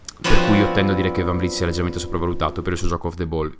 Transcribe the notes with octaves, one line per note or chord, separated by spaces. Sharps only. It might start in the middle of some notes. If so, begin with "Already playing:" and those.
F3 B3 C4 D4 F#4 C#5